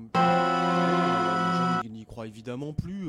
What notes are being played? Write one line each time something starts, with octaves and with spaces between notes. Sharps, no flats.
F3 C4 C#4 F4 F#4 E5 B5